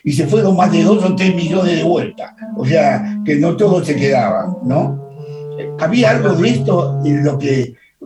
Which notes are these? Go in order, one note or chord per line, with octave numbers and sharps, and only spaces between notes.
C#3
C#3
G3
G#3
F#3
F#3
G3
G#3
A3
A3
G#3
E3
F3
F#3
G#3
F3
F#3
F3
D3
C#3
D3
C#3
C3
C3
C#3
B2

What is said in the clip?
y se fueron más de 2 o 3 millones de vuelta. O sea, que no todos se quedaban, ¿no? ¿Había algo de esto en lo que...